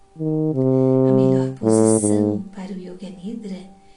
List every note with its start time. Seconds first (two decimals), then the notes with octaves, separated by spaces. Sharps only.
0.18 D#3
0.54 C3
1.63 A2
2.00 G#2